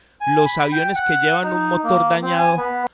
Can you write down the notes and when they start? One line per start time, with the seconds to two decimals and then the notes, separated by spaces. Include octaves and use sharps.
0.21 G#5
0.45 B5
0.72 G5
0.95 F#5
1.43 D#4
1.84 A#3
2.22 C4
2.37 G#5
2.58 B3